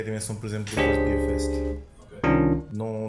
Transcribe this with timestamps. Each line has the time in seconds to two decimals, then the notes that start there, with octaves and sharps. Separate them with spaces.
0.77 C#2 D4 G4 G#4 C5 B6
2.23 C2 D#3 C#4 D4 F4